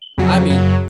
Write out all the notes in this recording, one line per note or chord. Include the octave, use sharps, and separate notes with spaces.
F2 C#3 F#3
F#2 C#3 F#3